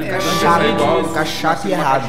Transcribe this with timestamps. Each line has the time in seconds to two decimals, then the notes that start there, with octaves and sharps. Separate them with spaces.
0.16 G2 E3 G3 D5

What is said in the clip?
É, cara, chato, igual, fica chato e errado.